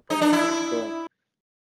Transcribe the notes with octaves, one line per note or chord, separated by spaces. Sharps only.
D#4
D4
E4